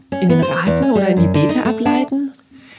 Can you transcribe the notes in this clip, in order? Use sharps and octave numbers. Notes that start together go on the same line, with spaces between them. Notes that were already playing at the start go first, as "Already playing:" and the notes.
C#4
B3
C5
E2
C#4
G3
F#2
D3
D#4
A3
D4